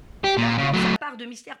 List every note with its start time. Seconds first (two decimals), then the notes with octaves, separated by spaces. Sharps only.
0.24 G4
0.37 A#2
0.58 C#3
0.74 F#3 A3